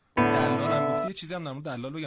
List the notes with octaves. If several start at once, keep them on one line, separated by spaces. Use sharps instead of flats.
A2 D3 B3
D3 E5